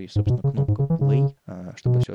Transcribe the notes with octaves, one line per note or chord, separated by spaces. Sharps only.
G#2
G#2
B2
C#3
C#3
G#2
C#3
E3
C#3
B2